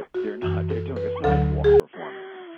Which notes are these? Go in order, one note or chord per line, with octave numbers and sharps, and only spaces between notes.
F#4
F#2 E3 F#4
A4
B4
D2 D3 F#3 A4
G#4